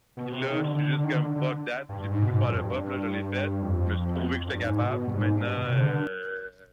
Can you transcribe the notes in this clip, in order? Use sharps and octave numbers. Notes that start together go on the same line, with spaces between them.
B2
C3
D#3
D3
D3
D3
D3
D#3
D3
D3
G2
G2
G#2
B2
G#2
G2
F2
G2
G2
F2
F2
G2
G#2
G#2
B2
B2
G2
G#2
G2
B2
C3
D3